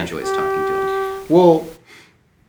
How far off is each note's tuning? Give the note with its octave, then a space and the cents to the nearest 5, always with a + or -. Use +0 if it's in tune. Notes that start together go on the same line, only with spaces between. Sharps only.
G4 -20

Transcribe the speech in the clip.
enjoys talking to him. Well,